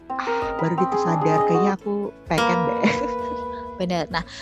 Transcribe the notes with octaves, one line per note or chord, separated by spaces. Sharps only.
C4
A#4
D#5
B5
C4
G#4
D4
G#4
D#5
F#4
A#3 B4